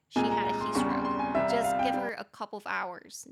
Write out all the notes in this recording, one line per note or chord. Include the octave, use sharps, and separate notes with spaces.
C2 A#2 G#3 G#5
A#5
A#5
C6
E2 C#3 G3 C#6
C6
C6
G#5
C2 C3 G3 E5
F5
F5
G5
G3